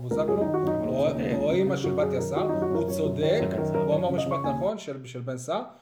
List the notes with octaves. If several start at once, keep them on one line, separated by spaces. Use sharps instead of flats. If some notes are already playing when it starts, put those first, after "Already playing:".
C#2 A#4
F#2 G#4
D#3 D#4
F#4
F#2 D#4
D#2
C#3
D#2
C#2
C#3
C#3
F#2 F#4
F#2 G#4
D#3 A#4
D#3 F#4
F#2 D#4
F#4
F#2 A#4
F#2 C#5
F#2
D#3 C#5
F#2 A#4
D#3 A#4
F#2 A#4
F#2 C#5
C#3
D#5
C#3
C#6
D#2 G#5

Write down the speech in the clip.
בוזגלו, או. או אימא של בתיה סער, הוא צודק, סער, הוא כן. אמר משפט נכון של, של בן סער,